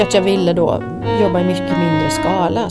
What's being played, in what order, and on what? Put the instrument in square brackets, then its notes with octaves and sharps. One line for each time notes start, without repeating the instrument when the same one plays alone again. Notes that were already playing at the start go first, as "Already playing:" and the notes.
Already playing: [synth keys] A#2 F#4 [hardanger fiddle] B3
[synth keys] A#3
C#4
A#2
F#4
[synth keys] G#2 [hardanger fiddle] A#3
[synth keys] E4
[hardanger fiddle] C#4
[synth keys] F#3
[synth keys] C#4 [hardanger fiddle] D#4
[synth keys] G#2
E4
E3